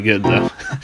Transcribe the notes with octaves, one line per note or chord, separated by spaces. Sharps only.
C3 F3 A3 G5 A#5